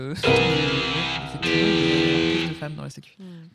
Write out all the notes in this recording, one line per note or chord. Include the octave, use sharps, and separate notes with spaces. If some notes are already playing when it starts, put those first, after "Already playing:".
C2 E3 G#4 A#4 B4
E2 F3 G4